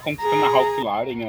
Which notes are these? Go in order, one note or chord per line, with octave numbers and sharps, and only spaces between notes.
G#4 A#5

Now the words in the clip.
conquistando a Ralph Lauren